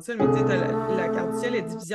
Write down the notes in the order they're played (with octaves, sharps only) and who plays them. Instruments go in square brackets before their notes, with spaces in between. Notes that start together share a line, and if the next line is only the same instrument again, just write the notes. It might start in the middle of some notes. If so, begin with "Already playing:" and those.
[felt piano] C2 D3 G#4 [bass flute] A3